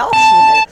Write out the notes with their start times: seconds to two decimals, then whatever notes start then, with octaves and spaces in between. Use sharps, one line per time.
0.13 A5